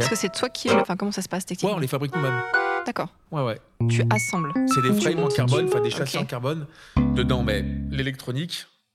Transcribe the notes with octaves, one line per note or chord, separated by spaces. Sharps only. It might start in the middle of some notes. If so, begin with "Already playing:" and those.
E5 A#5 C6
F#3 G3 A#3 C4 C5
F#4 A#4 F#5
F4 G4 B4 F#5 F#6
A#2
C#7
C#6
C4
E6
G#3
F4
G#4
B2
F#4
G#4
C#2 B3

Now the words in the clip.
Est-ce que c'est toi qui le. Enfin, comment ça se passe Ouais, techniquement? on les fabrique nous-mêmes. D'accord. Ouais, ouais. Tu assembles. C'est des frames en carbone, enfin des châssis en carbone. Dedans, mais l'électronique.